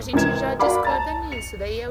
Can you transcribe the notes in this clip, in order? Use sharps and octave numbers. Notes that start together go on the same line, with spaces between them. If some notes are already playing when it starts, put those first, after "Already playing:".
G#1 C3 E3 A#4 G#6 E7
F#4 A#4 D5 F5 B5 D6
A5 A#5 A6
C#7 F7